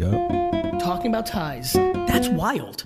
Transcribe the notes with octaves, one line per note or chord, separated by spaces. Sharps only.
F4
E4
F4
E4
E4
F4
F#4
F4
B3